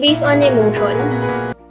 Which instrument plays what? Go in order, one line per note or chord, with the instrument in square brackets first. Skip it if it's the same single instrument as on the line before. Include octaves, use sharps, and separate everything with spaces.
[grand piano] A#2 E4
A#2
G#4
A#2 F#4 A#4
G#3
A#2 G#4 B4
A#2
F#4 A#4
B3
G#4 B4
A#2